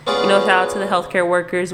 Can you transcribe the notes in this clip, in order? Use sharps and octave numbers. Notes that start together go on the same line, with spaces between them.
B3 C#4 F4 G#4 D5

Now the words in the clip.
you know, shout out to the healthcare workers.